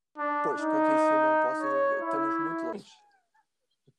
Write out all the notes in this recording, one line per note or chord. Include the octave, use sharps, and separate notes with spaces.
D4
D#4
C#5
E4